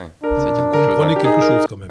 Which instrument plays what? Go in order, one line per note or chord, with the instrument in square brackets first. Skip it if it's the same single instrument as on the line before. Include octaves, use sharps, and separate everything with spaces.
[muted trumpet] D4 [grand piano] A#4
[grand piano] A#4
G4
[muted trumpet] D#4 [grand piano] G#4
[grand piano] A#4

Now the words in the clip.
vous, comprenez quelque chose quand même.